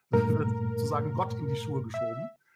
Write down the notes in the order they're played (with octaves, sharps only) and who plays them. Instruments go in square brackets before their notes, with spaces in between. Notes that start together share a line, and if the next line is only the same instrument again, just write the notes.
[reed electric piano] G2 A#2 A3 [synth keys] A#4
[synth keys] E5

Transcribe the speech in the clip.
wird sozusagen Gott in die Schuhe geschoben.